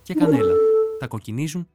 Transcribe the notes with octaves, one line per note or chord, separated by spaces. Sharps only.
D#4
D4
A#4
C#4
A4